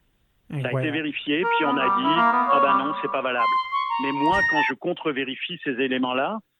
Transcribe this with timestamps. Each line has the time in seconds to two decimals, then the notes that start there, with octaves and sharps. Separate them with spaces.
1.43 A#4
1.64 B3
1.79 G3
2.04 E4
2.16 A#3
2.32 B3
2.48 C#5
2.67 G3
3.38 C6
3.72 C#6
3.89 A#5
4.19 A#5
4.34 A#6
4.54 A5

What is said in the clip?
Ça a été vérifié, puis on a dit ah ben non, c'est pas valable. Mais moi, quand je contre-vérifie ces éléments-là,